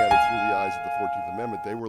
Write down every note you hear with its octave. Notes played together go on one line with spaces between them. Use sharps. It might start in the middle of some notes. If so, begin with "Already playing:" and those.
Already playing: F5
G#5